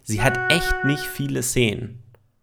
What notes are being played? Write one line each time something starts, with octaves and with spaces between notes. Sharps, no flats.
F#4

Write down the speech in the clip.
Sie hat echt nicht viele Szenen